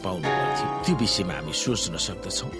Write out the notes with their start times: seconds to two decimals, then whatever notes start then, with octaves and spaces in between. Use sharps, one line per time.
0.23 C#3 F3 D#4 F#4 G#4 C#5